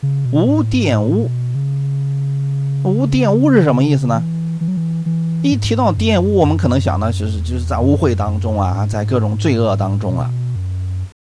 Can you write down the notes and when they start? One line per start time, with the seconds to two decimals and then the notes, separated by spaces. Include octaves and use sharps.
0.03 C#3
0.25 B2
0.48 A2
0.71 G#2
0.94 A2
1.24 B2
1.55 C#3
3.69 C#3
4.15 E3
4.61 E3
4.68 F#3
4.77 E3
5.06 E3
5.52 G#2
5.97 F#2
6.44 F#2
7.35 E2
7.81 F#2
8.27 F#2
8.72 G#2
10.10 B2
10.56 F#2